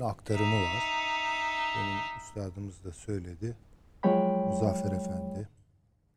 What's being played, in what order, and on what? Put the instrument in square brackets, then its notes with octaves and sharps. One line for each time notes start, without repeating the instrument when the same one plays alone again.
[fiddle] D#4 E5
[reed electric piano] F3 F#3 G#3 C#5 G5 B5